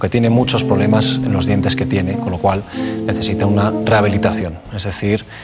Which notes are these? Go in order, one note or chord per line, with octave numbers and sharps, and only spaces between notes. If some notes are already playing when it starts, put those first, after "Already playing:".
C3 D#3 G3
A3
A#3
A2 F3 C4
C4
D4
D#4
D#4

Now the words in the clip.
que tiene muchos problemas en los dientes que tiene, con lo cual necesita una rehabilitación, es decir,